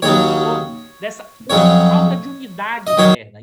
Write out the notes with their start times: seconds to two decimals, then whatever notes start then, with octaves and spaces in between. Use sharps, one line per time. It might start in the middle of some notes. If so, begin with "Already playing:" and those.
0.02 D#2 C#3 F#3 C#5
1.50 F2 C#3 F#3 C#5
2.87 D#5
2.97 D#3 F#3 C#5